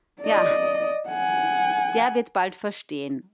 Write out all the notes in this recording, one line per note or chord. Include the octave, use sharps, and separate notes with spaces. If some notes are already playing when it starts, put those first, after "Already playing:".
D5 D#5
F#5 G#5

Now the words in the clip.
ja, der wird bald verstehen,